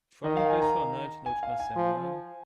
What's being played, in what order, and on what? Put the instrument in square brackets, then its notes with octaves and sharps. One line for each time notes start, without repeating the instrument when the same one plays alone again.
[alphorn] D#3 [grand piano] D#5
[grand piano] F5
G#5
A#5
G#5
F5
G#5
[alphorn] F3